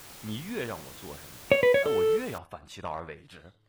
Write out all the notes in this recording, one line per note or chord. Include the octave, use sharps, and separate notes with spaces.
C#5
B4
C#5
A4